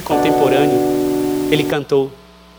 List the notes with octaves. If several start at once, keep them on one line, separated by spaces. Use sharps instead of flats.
B2 D3 D5 F#5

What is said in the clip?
contemporâneo. Ele cantou.